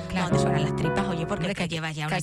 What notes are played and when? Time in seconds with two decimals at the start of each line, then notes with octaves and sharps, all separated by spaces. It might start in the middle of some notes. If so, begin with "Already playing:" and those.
Already playing: F#2 E3 E5
0.32 C#2 C#3 F#3 C#5
0.84 B4